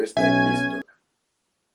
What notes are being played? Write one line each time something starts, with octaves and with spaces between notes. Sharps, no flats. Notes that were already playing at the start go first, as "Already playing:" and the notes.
B1 C#4 E5 G#5